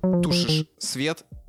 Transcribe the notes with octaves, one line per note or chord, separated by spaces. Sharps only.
F#3
F3
F3
D#3